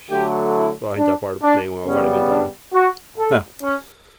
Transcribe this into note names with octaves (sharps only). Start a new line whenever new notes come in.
D3 F#3 A3 G4
E4
D4
D4
C#3 G3 B3 C#4
D4
F#4
A4
C#4